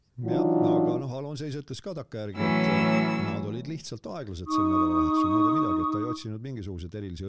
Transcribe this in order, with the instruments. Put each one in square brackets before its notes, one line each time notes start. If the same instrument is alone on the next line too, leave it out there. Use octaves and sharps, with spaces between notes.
[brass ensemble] E3 F#3 D4 D#4 F4
[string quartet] A2 E3 F#3 C#4 E4 E6
[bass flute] D#4 [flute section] C#6 D#6